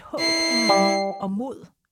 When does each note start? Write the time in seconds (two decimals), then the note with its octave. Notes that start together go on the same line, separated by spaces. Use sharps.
0.20 E4 C7
0.69 G3